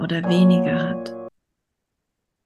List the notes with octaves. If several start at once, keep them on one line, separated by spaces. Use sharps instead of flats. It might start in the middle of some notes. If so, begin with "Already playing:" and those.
A#2 F#3 G#5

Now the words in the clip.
oder weniger hat.